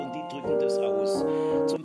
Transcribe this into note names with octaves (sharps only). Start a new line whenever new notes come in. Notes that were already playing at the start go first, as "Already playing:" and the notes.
Already playing: F3 F5
G3 A#4
D#3 C#4
C#4